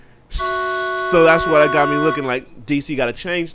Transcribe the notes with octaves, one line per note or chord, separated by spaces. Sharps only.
F#4 E5 C#6 F#6